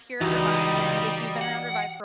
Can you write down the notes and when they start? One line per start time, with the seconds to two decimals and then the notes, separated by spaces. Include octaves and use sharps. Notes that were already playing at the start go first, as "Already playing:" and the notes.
0.21 C#2 F#2 E3 G3 D#4 F#4 D#5 E6
1.41 F#5